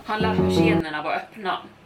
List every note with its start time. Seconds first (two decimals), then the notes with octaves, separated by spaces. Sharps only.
0.20 F#2
0.38 F#2
0.56 E3